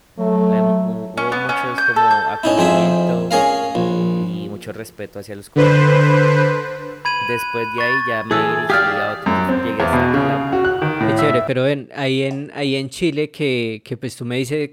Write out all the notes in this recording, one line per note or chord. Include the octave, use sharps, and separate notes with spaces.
F#3 A3
C#4
B3
C#4
G6
A4
G6
C#4 D#4 E4
F2 C4 G#4 E5
C#4 G#4 A#4 F5
A#1
D3 B4 C5
B5 G#6 D#7 F#7
F#6
C#6 A6
E3 G#4 A4
G4 G#4 D5 F5 F6
F#2
C4
E2
B2
C#3
F#4
F#6
D#3
A2
E5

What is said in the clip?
hubo muchos como acogimiento y mucho respeto hacia los colombianos. Después de ahí ya me dirigí a otros, llegué hasta Calama, Qué chévere, pero ven, ahí en, ahí en Chile, que, que pues tú me dices,